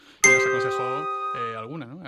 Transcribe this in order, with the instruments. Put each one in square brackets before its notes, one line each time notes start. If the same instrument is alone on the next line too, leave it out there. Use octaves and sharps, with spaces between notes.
[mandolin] G4 C5 [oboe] D#6 [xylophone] C7